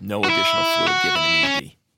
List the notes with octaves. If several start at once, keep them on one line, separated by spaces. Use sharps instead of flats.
F#4
E4
F#4
E4
C#4